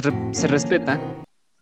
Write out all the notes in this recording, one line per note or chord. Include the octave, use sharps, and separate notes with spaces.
F2 A2 F#4
D3 D#3 F3 A#3 C#4
B2 D#3 B3 C4 E4 A#4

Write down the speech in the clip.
re- se respeta,